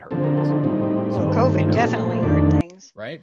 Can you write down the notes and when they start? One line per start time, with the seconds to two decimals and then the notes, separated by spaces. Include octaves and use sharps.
0.11 D3 F3 C4 A4
0.24 A#4
0.37 A4
0.51 D#4
0.64 A2 G3 C4 D#4
1.17 G2 D#3 A3 C4
1.65 F4
1.69 A#2 F3 A3 D#4
1.79 G4
1.82 A4
1.96 C5
2.10 C5
2.22 F2 D#3 A3 D4 D5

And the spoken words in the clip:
hurt things well, so, COVID you know, definitely hurt things, right?